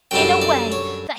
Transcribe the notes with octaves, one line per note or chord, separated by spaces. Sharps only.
F#2 D3 G3 D4 G5
D5
C#5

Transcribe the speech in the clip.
in a way that